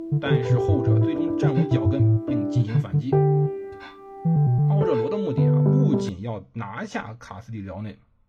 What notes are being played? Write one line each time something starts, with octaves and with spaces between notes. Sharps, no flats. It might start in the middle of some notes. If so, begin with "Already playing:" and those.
Already playing: E4
D3
A4
D3 G4
B4
B2
G4
G2
E4
A2 E4
E4
D4
E4
D3 G4
E3
B2 E4
G2
A2
D4
B2
D3
D3
D3 G4
E3
D3
B2
D3
A4
D3 B3
G3
G3